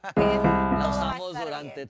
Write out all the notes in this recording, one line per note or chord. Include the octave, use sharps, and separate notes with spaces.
C2 G#3
C2
C2